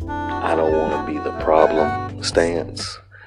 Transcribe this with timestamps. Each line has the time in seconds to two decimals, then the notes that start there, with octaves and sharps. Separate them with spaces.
0.08 D4
0.30 F#4
0.51 D4
0.64 A5
0.72 D4 G#5
0.92 F#4
1.14 F#4
1.34 A3
1.56 A3 F#5
1.66 G#5
1.76 F#4 F#5